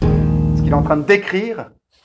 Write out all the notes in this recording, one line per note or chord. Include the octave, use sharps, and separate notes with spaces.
A#1 D#2 D#3 G#3